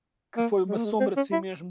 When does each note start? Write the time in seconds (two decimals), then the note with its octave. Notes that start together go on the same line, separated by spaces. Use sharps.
0.37 A#3
0.69 G#3
0.77 A#3
0.85 G#3
1.00 C4
1.17 C#4
1.33 E4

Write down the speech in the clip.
que foi uma sombra de si mesmo